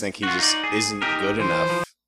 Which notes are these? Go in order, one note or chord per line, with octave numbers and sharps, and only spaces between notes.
F4 F#4
D#4 D5
G#4
D#4 G4 A#4
E3 C5
F3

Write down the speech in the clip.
think he just isn't good enough